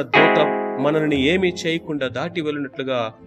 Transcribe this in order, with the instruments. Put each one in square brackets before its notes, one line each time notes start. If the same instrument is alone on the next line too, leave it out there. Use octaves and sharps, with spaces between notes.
[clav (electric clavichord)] G#3 C4 E4 F#4 G#4